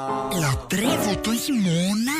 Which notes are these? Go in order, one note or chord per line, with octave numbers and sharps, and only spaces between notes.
G#1 G#3 A5 C6
A#1 F2 A2 C#3 E3 F3
D4 F#4 D#5